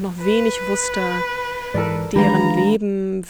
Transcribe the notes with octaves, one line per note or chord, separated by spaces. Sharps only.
B4
G#2 E3 A4 A#4 D5
D#3 E3 G#3 D4 G4 B4 F5 A#5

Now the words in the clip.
noch wenig wusste, deren Leben